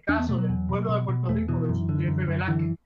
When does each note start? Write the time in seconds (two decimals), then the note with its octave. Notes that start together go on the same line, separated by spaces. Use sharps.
0.09 E2 D4
0.19 B3
0.29 B2 A3
0.38 F#3
0.49 E2
0.69 B2
0.89 B2
1.09 B2
1.28 E2 A3
1.48 B2 E3
1.69 F#2
1.89 D3
2.08 F#2
2.28 F#2
2.48 D3 E3